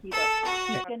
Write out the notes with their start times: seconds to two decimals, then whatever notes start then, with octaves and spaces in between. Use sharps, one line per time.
0.12 A4
0.45 F#4